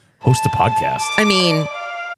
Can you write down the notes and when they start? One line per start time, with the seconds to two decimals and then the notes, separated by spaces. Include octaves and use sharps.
0.24 A5
0.99 D6
1.42 D5
1.73 F5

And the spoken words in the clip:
host a podcast. I mean,